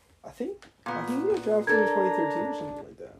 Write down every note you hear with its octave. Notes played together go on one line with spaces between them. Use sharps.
A#2 B3
D4 A4 A#4 A#5 G#6